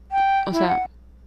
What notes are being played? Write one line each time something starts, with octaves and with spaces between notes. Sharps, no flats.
G5
E4
F#5